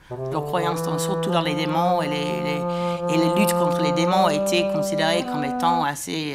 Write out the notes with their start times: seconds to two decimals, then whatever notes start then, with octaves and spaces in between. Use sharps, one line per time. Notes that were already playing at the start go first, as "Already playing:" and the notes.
0.11 B2
0.16 C3
0.35 D3
0.53 D3
0.72 E3
1.29 F3
1.37 E3
1.44 F3
2.98 F3
4.11 G3
5.19 C4
5.24 B3